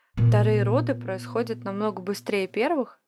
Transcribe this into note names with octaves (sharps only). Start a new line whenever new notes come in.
A#2 B3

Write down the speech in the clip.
вторые роды происходят намного быстрее первых.